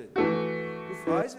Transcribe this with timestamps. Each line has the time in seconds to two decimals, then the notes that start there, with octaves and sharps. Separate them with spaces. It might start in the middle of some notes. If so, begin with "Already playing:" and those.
0.16 E3 A3 F#4
1.07 E3